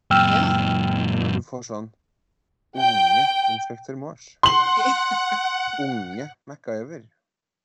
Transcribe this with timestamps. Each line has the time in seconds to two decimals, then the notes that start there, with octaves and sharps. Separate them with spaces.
0.11 F#2 A#2 G5 E6 F6
2.77 G5
4.43 F#5 C6 F#7